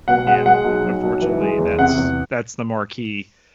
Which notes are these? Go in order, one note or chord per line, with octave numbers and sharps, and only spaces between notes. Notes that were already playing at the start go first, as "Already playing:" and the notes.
B2 F#5
G#3 F#5
G#3 F#5
B1
B1
B1
E3
G#3
E2
C3 F#5
E2